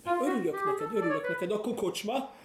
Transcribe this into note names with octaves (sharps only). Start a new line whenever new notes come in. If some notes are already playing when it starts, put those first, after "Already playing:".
F4
F#4
G4
G#4
A4
A4
D5
C#5
B4